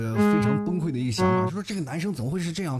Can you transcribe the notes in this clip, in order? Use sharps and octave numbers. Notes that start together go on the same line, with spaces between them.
G#3
F#3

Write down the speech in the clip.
非常崩溃的一个想法，就说这个男生怎么会是这样？